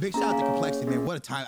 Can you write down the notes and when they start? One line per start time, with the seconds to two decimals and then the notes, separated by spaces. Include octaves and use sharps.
0.14 A#3 C#4 G#4 A#5
0.23 G#5
0.32 F5
0.42 C#5
0.87 A#3 C#4 G#4